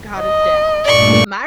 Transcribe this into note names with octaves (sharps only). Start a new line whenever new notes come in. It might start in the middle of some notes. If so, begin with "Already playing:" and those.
D#5
G2 A#2 A3 D5 C#6